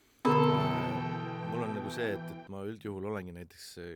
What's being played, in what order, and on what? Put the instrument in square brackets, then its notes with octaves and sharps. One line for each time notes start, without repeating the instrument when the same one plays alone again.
[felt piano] B2 C6 [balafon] D3 G#4 B5 [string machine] E3 G5 [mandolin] A4